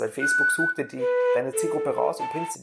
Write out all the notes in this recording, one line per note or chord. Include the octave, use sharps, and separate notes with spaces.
F#6
B4
A4
A5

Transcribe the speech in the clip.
weil Facebook sucht dir die, deine Zielgruppe raus und bringt sie